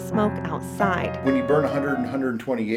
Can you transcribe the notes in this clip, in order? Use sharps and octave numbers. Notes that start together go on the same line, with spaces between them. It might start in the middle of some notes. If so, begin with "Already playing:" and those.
Already playing: F2 C3 F#3
F2 C3 F#3
F2 C3 F#3 F5
D#5
C#5
F#2 D#3 A#3 C#4 C#5
D#5
F#5
F5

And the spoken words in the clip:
smoke outside. When you burn 100 and 120